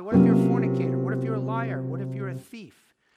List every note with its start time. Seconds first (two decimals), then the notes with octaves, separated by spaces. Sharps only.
0.12 C3 F#3 A#3 B3 C#4 F4